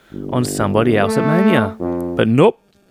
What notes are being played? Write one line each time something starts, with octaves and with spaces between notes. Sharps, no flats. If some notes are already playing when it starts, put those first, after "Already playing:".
G1
A3
F2